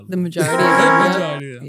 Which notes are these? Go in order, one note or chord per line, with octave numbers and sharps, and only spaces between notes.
C4 C#4 E4 A#4 C#5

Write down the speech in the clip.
of The them. majority of The them. yep. majority of them.